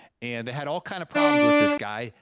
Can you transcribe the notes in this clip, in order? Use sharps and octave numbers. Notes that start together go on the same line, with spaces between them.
D4